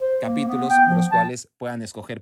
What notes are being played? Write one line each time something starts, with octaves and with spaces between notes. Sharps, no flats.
C5
A#3
B3
G5
F3
A5